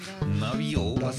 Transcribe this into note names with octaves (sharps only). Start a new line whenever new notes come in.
D3
A3
E2
B2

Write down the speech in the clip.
Навье у вас.